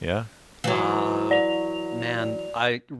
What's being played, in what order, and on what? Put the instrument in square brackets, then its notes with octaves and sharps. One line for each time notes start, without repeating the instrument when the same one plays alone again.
[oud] E3 F#3
[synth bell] D5 F7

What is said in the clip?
Yeah. Uh man, I